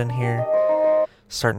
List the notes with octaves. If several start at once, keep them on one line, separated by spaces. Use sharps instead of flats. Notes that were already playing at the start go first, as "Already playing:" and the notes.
Already playing: A#4 D5
D4
G4
D#5
C5
D#4
C5